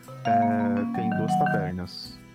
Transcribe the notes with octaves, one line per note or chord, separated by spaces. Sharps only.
C3
A#3 F5
A#3
A#3
C#4
F#3
D#3
F#3 F#5
D#3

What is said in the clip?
É, tem duas tavernas.